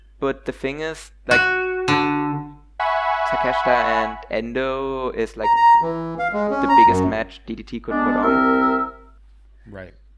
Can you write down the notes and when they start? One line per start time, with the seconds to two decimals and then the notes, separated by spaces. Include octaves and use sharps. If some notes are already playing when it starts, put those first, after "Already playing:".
1.31 F#4
1.88 D3
2.79 E5 F#5 G#5 B5 C#6
5.44 A#5
5.56 A#5
5.82 E3
6.19 F5
6.33 G#3
6.50 C#4
6.69 A#5
6.87 F#2
7.91 G#3 B3 D4
8.23 C2 C4 A#4 E5 E6